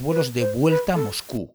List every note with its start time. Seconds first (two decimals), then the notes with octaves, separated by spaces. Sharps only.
0.11 B4
0.40 C5
0.68 B4
0.95 A4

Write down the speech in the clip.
vuelos de vuelta a Moscú